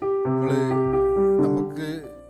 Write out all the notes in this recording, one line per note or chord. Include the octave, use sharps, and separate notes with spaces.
G4
C3
C3
G4
G4
G3
D3